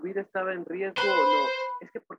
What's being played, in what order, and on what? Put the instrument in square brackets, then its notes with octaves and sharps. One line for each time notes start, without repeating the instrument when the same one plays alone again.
[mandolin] B4 [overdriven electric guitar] C5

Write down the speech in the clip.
vida estaba en riesgo o no. Es que ¿por